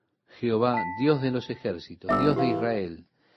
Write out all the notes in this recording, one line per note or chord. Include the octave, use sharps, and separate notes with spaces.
A5 B6
G1 E5 D6 E6
E3 G4 F5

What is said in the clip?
Jehová, Dios de los ejércitos, Dios de Israel,